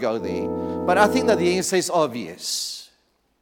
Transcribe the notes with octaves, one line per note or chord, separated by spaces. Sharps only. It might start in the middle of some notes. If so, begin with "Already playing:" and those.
F2 B3 D#4 A4